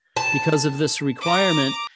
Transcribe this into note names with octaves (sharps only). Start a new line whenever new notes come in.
A5
A#5 D6